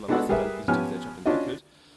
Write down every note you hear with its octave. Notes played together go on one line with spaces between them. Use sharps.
G#3 B3 D4 F#4 A4 F#5
G3 G#4 A#4 B4 E5
F3 B3 C#4 G4 G#5 F6
C#4 D4 F4 F#4 D#5